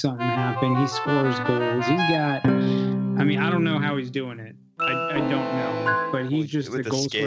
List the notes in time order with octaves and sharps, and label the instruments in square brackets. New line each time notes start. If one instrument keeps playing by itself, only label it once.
[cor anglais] F4
G4
C5
F#4
A4
D4
B3
D4
D#4
F4
G#5
[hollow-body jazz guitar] C3 G3
[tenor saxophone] E3 [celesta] E6 E7 F7
[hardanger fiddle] A3 C4 [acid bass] D#4
[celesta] C6 F#6 G#6